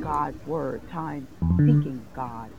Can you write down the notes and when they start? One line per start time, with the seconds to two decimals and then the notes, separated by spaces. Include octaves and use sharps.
1.42 E2
1.50 F2
1.59 D3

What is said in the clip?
God's word, time seeking God